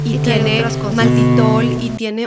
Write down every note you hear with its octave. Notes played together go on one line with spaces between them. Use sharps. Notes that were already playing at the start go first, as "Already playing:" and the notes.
Already playing: D3
C3
B2
A3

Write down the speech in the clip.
y, tiene maltitol y tiene